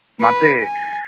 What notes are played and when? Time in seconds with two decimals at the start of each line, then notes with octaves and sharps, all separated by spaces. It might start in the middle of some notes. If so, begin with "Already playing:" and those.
0.21 B4
0.61 G#5